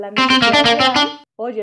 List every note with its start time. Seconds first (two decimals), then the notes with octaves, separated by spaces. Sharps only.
0.18 C4
0.30 C4
0.42 A#3
0.53 D4
0.65 A#3
0.80 C4
0.96 D4